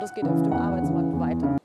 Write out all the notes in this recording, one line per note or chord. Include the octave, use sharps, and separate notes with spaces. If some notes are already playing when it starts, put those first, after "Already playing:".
Already playing: F#5
C#3 E3
E2 F#5
C#3 E3
E2
C#3